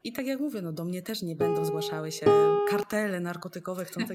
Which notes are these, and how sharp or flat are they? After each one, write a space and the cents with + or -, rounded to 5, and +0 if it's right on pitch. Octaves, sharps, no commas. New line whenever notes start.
G#4 -15
G#4 -25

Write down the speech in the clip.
I tak jak mówię, no do mnie też nie będą zgłaszały się kartele narkotykowe chcące